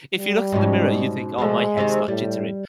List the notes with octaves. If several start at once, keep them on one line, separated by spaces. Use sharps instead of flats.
G3
G#2 B2 C#4
B2 F3 G#3 A3
C3 D#3
A2 G3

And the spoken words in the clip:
if you looked in the mirror, you think, Oh, my head's not jittering.